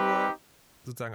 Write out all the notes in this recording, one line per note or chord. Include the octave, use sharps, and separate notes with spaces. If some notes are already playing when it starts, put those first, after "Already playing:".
Already playing: C4 D#4 G4 B4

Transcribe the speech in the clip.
nur sozusagen,